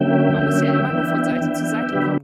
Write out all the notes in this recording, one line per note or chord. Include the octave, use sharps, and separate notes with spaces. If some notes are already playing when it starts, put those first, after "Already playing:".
Already playing: D3 F#3 A#3 C#4 E5 G5
D3 F#3 A#3 C#4
E3 B3 D4
E3 B3 D4
D3 F#3 B3 D4 G4 B4